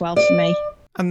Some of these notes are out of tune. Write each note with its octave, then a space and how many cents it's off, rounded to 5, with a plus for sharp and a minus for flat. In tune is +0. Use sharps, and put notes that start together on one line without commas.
D5 +25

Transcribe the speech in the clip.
well for me. And